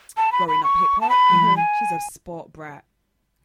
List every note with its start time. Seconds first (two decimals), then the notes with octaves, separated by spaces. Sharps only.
0.17 A5
0.32 B5
0.48 B5
0.63 C#6
1.01 A5
1.09 B5
1.57 G#5